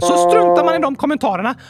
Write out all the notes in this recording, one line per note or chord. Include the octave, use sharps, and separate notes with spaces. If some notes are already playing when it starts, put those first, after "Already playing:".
F3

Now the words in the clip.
Så struntar man i de kommentarerna